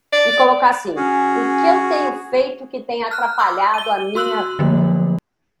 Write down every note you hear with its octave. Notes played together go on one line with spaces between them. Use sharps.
D5
C#4 F#4 G#4
F6 F#6
D6 E6
D#7 G7
F#4 C6 E6 F#6 F#7
D3 F3 F#3 A3 A#3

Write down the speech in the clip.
e colocar assim: o que eu tenho feito que tem atrapalhado a minha vida?